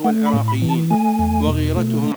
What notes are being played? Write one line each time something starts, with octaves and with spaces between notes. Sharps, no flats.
A3 F#5
B5
A2
B5
E3
A5
A3 G#5
E2
B2
A3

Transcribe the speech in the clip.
والعراقيين وغيرتهم